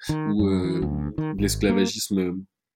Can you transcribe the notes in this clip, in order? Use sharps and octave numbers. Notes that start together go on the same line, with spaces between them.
D#3
F#2
E3
D2
D#3
G#1
A#3